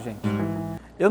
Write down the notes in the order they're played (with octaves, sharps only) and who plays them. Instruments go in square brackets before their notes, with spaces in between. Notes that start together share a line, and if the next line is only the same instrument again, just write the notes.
[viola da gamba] G#2 [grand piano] G3
[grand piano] E3
E3